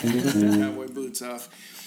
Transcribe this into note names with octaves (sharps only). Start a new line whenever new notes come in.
A#2
B2
C#3
G#2